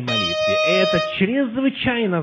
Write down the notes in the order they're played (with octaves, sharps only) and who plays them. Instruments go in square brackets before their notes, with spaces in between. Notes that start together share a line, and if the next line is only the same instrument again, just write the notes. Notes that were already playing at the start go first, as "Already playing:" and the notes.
[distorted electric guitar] D#5